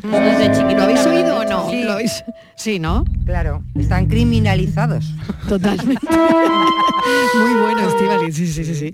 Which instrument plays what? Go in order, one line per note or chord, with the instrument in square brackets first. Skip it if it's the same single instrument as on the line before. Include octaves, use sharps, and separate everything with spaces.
[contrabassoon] F2 [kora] G#3 D#4 F#5 [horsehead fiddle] C4 D5 [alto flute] E5
[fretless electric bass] E1 B1
B1 A2 D#3 D4
G#1 D#3
D#3
[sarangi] E4
C6
B4
A#4
A#4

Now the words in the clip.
Sí. chiquitita ¿Lo habéis oído o no? Sí. ¿Lo habéis- Sí, ¿no? Claro, están criminalizados. Totalmente. Muy bueno, Estivali, sí, sí, sí, sí.